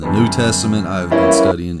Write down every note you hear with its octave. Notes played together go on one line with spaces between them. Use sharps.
F#2 D3 G3 B3
E3 G3 A#3 C#4 E4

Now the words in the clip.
the New Testament. I have been studying